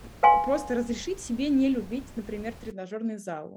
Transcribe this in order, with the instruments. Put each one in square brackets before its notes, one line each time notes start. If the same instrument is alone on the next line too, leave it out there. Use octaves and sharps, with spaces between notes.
[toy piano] B4 F5 G#5 C6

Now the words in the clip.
просто разрешить себе не любить, например, тренажерный зал.